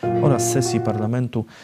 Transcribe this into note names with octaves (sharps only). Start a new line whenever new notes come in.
A#2 F#3 F4
F4
F#4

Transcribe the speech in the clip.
oraz sesji parlamentu,